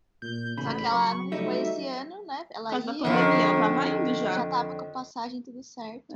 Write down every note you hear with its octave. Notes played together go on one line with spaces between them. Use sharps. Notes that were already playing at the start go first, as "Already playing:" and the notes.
A#2 G6
A1 C#3 B5
F#3 C#6
G3 A3 D#4 E5
F2 D3 D#3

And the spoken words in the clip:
Só que ela não foi esse ano, né? Ela Por causa ia, da pandemia, ela tava indo já. Já tava com a passagem tudo certo.